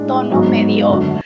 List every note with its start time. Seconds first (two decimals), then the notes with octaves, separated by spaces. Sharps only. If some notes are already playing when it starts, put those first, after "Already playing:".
Already playing: A2 G#3 D4
0.30 G#2 F#3 B3 F#4
0.89 F#2 D3 A3 D4 F#4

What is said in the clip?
tono medio,